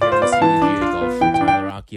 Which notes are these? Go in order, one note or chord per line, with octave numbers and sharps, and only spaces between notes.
F4 D5
C5
B3 D5
F5
E3 A5
D4
F4
B3
E3 G5
G5
D4
G5